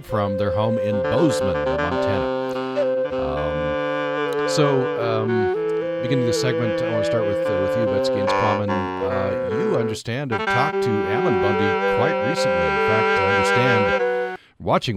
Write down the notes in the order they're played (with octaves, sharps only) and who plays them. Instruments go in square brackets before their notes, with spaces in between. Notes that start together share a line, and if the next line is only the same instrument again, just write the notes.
[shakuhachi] C5
[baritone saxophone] C3
D3
C3
D3
C3
D3
C3
[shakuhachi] D5
[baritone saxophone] D3
[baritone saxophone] C3 [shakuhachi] D5
[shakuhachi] C5
[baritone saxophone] C3
[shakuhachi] D5
C5
[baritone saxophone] C3
D3
[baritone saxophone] C3 [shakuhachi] C5
[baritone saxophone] D3
[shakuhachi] A4
B4
A4
C5
B4
[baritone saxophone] D3 [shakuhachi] G4
[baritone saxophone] F#3 [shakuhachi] F#4
[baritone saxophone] E3 [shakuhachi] A4
[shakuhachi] C5
B4
A4
B4
C5
D5
C5
[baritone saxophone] D3
C3
G2
F#2
[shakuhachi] B4
[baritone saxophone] B2 [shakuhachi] C5
[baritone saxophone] B2 [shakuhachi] A4
[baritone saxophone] G3
A3
G3
[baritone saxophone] G3 [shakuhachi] G4
[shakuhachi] F#4
A4
B4
C5
[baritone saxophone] G3 [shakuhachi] C5
[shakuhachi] G4
A4
B4
C5
[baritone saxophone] F#3 [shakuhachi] B4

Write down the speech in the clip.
from their home in Bozeman, uh, Montana. Um, so, um, beginning this segment, I want to start with uh, with you, Betsy Gaines. Uh, you understand have talked to Ammon Bundy quite recently. In fact, I understand watching